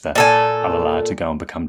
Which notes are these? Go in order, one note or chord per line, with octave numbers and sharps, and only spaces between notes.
A#2 A4 G#5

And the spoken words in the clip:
the alala to go and become